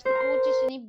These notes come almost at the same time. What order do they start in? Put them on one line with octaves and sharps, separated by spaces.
C5 A#4 A#5 C6